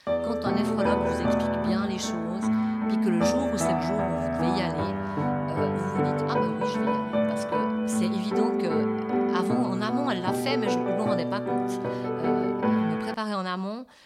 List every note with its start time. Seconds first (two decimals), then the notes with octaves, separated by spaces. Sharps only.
0.07 E2 D5
0.26 A4
0.46 B2 A3 G4
0.66 A4
0.79 D5
0.85 E2 B4
1.05 B4
1.25 B2 A3 D5
1.64 A2
2.03 A3
2.42 A2
2.82 A3
3.20 E2 D5
3.60 E3 B3 E5
3.99 E2
4.39 E3 B3
4.78 G2
5.17 D3 B3
5.56 G2 A4
5.95 D3 B3 A4
6.16 A4
6.35 A2 B4
6.61 B4
6.74 A3
6.87 B4
7.13 A2 D5
7.52 A3 B4
7.93 A2
8.31 G3 B3 A4
8.70 A2 A4
9.09 G3 B3
9.50 B2
9.88 B3
10.27 B2 G4
10.47 A4
10.66 B3 B4
10.86 D5
11.06 B2 D5
11.46 G3 B3
11.84 B2 B4
12.04 A4
12.23 G3 B3 A4
12.43 A4
12.63 A2 B4